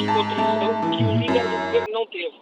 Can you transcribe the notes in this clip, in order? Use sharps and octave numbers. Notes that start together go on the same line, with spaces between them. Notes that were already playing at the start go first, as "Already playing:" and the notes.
Already playing: G#2
A5
A3 A5
E3
F#2